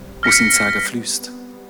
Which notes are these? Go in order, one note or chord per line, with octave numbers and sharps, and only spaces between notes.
F6 A#6 B6 C#7